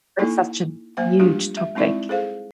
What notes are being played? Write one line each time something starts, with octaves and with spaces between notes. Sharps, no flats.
A#3 D#4 E4 A4
F#3 A#3 C5 F#5
G3 G#3 D4 F4 G4
E5
G#3 C4 D#4 E4 D5 E5
G#4 A4 C5 F5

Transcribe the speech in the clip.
But it's such a huge topic.